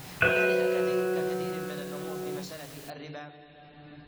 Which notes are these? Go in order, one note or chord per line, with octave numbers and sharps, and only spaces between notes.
F#3 B4 C5 E5 F#6